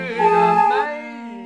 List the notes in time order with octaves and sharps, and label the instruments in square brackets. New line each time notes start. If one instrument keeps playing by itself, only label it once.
[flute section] G#4 G#5 A5